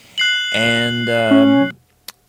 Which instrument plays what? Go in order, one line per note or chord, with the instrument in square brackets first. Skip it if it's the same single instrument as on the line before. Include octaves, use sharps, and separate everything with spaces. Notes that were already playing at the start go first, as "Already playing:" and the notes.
[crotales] F#6 C7 F#7
[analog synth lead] C#4